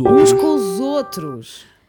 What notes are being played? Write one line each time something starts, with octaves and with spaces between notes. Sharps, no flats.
G4